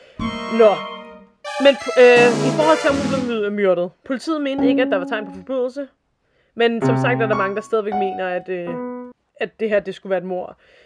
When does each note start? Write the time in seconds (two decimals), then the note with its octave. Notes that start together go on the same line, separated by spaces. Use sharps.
0.19 G3 A#3 A#4 C5 D#5 E5 C6 C#6
1.44 D5 G5 G#5
1.78 E5 C7
2.16 D3 G#3 A#3 C4 E4 G#4
2.58 A4 B4 D5 F5
2.89 E2 G#2 C#4
4.58 C#4
6.82 C3
7.33 C#6
7.92 F#5
8.67 B3